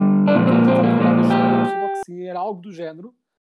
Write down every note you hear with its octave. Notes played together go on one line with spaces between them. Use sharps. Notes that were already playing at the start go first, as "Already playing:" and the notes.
Already playing: D3 G3
D4
A#2 F3 G#3 C4
C4
A#3
C4
A#3
A#2 F3 G#3
G4